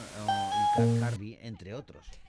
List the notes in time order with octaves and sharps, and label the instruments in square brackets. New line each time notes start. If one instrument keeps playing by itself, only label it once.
[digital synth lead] G5
G#5
A#2